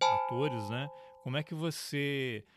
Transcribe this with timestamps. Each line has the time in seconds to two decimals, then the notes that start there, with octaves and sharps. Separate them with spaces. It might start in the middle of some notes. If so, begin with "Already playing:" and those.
0.01 C5 G#5 A5 B5